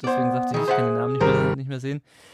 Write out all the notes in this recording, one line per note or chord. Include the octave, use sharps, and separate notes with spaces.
B3 C5 D5
D#3 E3 G#4
C5 E5 F#5
G#1 G3 A#4 C5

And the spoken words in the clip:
Deswegen sagte ich, ich kann den Namen nicht mehr nicht mehr sehen.